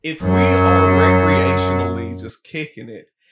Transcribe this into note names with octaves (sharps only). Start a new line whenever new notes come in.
F#2 F#3